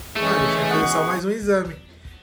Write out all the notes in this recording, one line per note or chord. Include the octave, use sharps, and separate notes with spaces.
E3 G#3 A3 C#4 G#4 C#5
B2 G#4 F#5 C#6